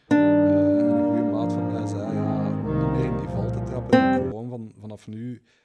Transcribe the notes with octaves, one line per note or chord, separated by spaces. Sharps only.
G2 D#3 G3 D4
A#2 G3 A#3
G#2 F3 A#3
G#2 D#3 G#3 C4
C2 C3 D#3 A#3
C2 A#2 F3
F2 C3 G3 C4